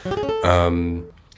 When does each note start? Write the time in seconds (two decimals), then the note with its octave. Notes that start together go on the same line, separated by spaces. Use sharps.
0.05 F#3
0.11 G4
0.17 G#4
0.23 C#4
0.29 A4